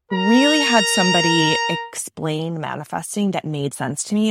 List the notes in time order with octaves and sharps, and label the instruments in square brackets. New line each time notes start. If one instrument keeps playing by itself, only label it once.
[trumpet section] A#4 A#5